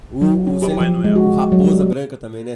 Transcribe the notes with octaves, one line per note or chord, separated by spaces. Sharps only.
F#3
C#4
G4
F3
G#3
F#4
F#3
G3